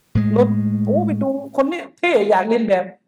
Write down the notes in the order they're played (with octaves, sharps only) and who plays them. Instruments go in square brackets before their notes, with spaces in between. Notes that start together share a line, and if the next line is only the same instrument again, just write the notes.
[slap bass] A2 G#3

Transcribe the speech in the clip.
หลุดโอ้ไปดูคนนี้เท่อยากเรียนแบบ